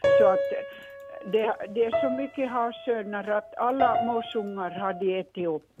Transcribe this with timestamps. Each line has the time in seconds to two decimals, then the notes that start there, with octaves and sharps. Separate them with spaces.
0.04 C#5
1.92 E5
3.80 F5
3.87 F#5
3.94 F5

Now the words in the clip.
Så att det, det är så mycket havsörnar att alla morsungar hade ätit upp.